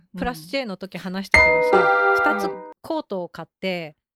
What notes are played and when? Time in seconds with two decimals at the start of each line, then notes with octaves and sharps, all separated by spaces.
1.34 D#4 B4 C7
1.73 G4 F5